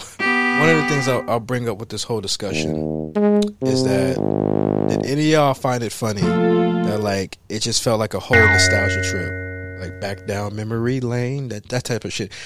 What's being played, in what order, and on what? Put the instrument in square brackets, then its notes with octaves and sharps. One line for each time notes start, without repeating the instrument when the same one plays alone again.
[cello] B3 G4
[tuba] D#2
G#3
C3
G#1
[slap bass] F3 A3 A#3 [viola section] F4 A4
[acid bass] F#2 [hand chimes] F#6 A#6 C7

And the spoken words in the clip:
one of the things I'll, I'll bring up with this whole discussion is that did any of y'all find it funny that like it just felt like a whole nostalgia trip, like back down memory lane, that that type of shit?